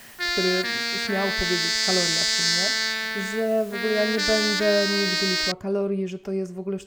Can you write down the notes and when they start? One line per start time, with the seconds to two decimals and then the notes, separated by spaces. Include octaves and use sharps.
0.20 F4
0.64 A#3
1.08 A3
3.73 A#3
4.17 D4
4.61 D#4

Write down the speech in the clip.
który śmiał powiedzieć kaloria przy mnie, że w ogóle ja nie będę nigdy liczyła kalorii, że to jest w ogóle już